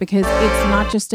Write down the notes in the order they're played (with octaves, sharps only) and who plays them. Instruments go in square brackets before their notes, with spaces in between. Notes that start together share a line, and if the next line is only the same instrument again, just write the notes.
[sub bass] A#1 [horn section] A3 C#4 G4 [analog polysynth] C5 D5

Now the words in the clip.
because it's not just